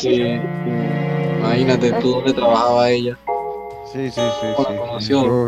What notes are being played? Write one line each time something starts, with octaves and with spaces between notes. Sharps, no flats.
D3 F3
C4 C#4 A#4
G#3 C#4 B5
G#4 B4 F5 G#5 A#5 C7
D4 G#4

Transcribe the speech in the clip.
sí, sí. Imagínate tú dónde trabajaba ella. Sí, sí, sí. ¿Cómo la conoció?